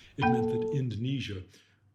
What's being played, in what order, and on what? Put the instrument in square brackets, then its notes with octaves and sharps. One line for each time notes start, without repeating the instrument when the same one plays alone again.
[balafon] A#3 G5 B5 [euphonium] A4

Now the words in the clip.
It meant that Indonesia,